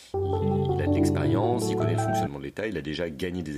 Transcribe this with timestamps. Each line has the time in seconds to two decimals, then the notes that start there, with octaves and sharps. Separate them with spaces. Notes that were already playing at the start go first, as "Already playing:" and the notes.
0.14 F#2 G4
0.33 A4
0.42 C#3 G3
0.51 G4
0.69 F#2 F#4
0.87 D4
0.97 C#3 G3 E4
1.24 A2 E4
1.43 F#4
1.53 F#3 A3
1.62 A4
1.80 A2 E5
1.98 G5
2.08 F#3 A3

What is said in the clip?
il, a de l'expérience, il connaît le fonctionnement de l'État, il a déjà gagné des